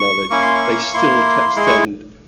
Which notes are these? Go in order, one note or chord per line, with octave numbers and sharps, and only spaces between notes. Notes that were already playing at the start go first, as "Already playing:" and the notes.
Already playing: C#6
A#3 C#4 E4 C#6
C6
C#6
A#3 E4 C6
G#3 E4 C6
C#6